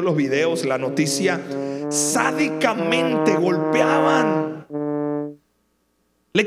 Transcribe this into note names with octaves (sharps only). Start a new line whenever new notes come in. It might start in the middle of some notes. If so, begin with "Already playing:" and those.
C3
C#3
C#3
D3
D#3
E3
D#3
D#3
D3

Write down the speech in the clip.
los videos, la noticia, sádicamente golpeaban le